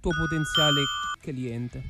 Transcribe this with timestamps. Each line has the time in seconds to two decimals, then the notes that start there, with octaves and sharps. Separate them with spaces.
0.11 D#6 F#6
0.55 D6 F6 G7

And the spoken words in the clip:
tuo potenziale cliente.